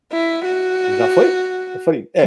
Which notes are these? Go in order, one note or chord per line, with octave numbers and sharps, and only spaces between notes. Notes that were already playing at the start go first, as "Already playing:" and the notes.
E4
F#4